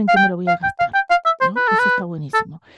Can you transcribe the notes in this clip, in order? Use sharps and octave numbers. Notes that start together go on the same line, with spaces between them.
F5
G5
F5
G5
F5
G5
F5
E5
C5
B4
A4
B4
A4